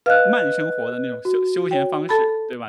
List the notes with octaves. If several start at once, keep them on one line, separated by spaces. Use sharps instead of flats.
B4 D#5 F5 F6 F#6
F#4
C#5 G5
A4 A5 B5